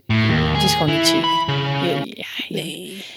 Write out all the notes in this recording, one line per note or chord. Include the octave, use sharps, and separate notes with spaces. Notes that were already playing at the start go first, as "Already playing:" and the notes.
A2
D#2
G#4
E3
B5
C#3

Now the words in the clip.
eh, het is gewoon niet chic. Je, ja, je- Nee.